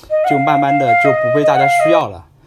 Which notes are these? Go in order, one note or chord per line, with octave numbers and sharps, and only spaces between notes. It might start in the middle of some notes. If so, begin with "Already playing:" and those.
D#5
F#5
F5
F5
F5
D#5
D#5
F#5
F5
D#5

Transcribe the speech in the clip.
就慢慢的就不被大家需要了。